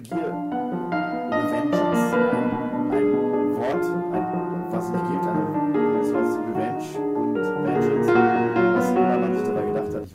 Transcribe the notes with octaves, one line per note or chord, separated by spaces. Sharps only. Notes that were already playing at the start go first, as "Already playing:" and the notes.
F3 F5
D4
B3 F#5
F3
D#4 F5
B3
D4 D#5
D4
F3 D5
A#3
A#3 B4
B2
B2
D4
D4 G#4
B2
D4 G#4
D4
F3 F4
F3
D#4 F#4
F3
F3
F3
F3
F3
D#3
D4
A#3 G#4
D4
A#3 F4
D#4
D#3 F#4
D#4
D4 G#4
D4
F#3 A#4
D3
F#4
A#2 G#4
A#2
F4
A#2 F#4
A#2
F#3 F4
B3
F#3 F#4
B3
G#3
D#3
D#3